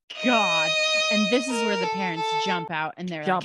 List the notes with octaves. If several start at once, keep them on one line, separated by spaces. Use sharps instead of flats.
D#5
A#4
A4
A4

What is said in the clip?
God. And this is where the parents jump out and they're Jump.